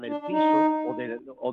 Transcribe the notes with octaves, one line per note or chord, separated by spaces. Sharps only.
D4
D4
D#4